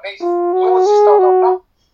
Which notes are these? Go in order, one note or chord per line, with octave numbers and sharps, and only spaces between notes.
F4
F#4
G#4
F#4